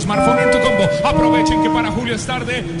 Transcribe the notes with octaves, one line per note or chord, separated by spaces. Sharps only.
C4 D5
B4
D#4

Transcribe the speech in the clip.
smartphone y en tu combo. Aprovechen que para Julio es tarde.